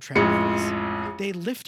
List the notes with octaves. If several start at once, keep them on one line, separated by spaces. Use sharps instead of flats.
A1 F2 G#3 C#7